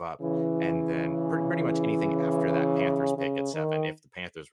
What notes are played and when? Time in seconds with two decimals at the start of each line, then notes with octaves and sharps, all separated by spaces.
0.22 C#3 E3
3.18 C#3
3.54 D#3